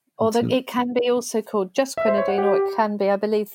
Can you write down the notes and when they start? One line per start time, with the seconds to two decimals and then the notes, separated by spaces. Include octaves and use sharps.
1.97 E5
2.08 C5
2.18 C#5
2.28 F#5
2.38 G4